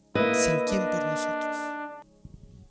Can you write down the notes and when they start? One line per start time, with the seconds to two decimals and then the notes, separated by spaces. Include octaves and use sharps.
0.15 A#3 E4 B4 D#5
0.67 D4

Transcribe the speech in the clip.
sin quien por nosotros.